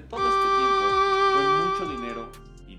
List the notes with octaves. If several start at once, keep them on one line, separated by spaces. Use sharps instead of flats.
G4 D6